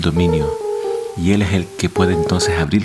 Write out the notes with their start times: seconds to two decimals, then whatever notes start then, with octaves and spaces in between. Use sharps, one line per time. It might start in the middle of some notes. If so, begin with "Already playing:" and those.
0.17 A4
0.29 A#4
0.41 A4
0.61 G#4
0.84 G4
1.96 G#4
2.12 G#4
2.42 G#4